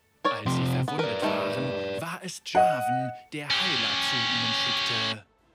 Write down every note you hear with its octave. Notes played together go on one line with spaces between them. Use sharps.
A#4 C#5 D5
C3 F3 C4
B3
A#4 B4 D5
D#3 G3 A3
D#5 F#5
C#4 G4